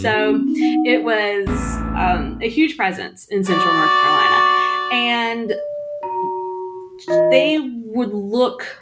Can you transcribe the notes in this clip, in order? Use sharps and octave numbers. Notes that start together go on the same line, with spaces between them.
F#4
C#4
B3
D#4
F#5
D#4
F5
A1 D2 B3
F#4 D5
D5
F#4 A#5
E3 F4 D#5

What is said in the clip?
so it was um, a huge presence in central North Carolina. And they would look